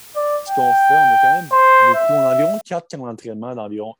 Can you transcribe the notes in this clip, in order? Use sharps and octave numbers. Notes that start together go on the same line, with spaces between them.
D5
G5
C5
E5